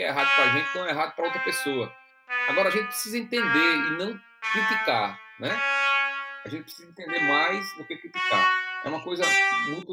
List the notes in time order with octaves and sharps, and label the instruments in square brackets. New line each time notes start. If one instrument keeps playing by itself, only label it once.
[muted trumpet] C#4
C4
B3
A#3
A3
C#4
G4
F#4
G4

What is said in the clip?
é errado para a gente não é errado para outra pessoa. Agora a gente precisa entender e não criticar, né? A gente precisa entender mais do que criticar. É uma coisa muito